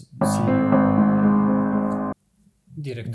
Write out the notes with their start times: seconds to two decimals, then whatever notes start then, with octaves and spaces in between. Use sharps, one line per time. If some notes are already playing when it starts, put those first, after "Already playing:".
0.21 G#1
0.47 C4
0.72 G#1
0.97 G#2
1.22 G#3
1.48 C4
1.72 G#3